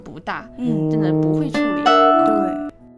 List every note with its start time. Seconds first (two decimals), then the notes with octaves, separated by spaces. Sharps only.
0.67 D#3
1.54 D4
1.86 A#4 E5 F#5
2.14 E4